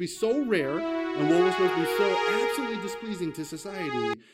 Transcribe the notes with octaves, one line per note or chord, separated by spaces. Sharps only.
F#4
E4
F#4
G#4
A#4
G#4
G#4